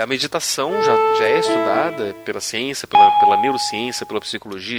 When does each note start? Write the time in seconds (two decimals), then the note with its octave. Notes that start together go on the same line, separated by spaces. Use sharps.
0.70 A4
1.46 E4
2.95 G#5